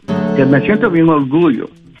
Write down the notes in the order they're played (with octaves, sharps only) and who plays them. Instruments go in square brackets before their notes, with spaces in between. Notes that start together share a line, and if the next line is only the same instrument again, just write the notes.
[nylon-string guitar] D3 F#3 A3 G#4 A4